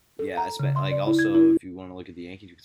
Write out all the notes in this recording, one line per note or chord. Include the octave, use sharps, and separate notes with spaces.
A4
A#5
C#3
C6
D5
E4
G#6
E4